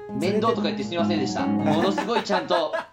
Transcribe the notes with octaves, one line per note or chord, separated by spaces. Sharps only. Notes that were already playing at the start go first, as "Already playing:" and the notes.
Already playing: G#4
G#3
A#2
A#2
G#3
G#3
A#2
G#2 F4
F#3
F#3
C#4
G#2
G#2 D#4
F#3 F4
F#3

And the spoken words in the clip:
面倒とか言ってすみませんでした。ものすごいちゃんと、